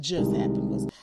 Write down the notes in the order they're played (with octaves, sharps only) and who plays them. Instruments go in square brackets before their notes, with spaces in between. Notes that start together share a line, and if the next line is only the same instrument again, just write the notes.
[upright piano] C2 C3 D#3 G#3